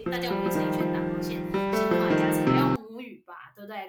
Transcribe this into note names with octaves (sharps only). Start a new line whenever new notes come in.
F3
G3
F3
D#3
F3
G3
A3
F3
D#3
C3